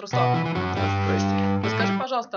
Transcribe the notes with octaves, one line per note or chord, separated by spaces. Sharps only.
B2 B3
E3
E3
F#2 F#3
G2 G3
A2 A3
G3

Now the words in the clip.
Руслан. Да, здрасте. Расскажи, пожалуйста,